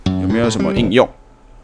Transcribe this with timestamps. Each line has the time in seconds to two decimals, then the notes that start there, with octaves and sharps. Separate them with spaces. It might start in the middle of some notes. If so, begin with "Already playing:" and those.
0.06 F#2
0.29 A2
0.43 A2
0.59 G3
0.76 F1